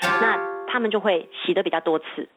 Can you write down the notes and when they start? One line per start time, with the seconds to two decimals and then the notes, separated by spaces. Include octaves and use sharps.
0.02 F4 G4 C#5 G5 A5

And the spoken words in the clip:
那他们就会洗的比较多次。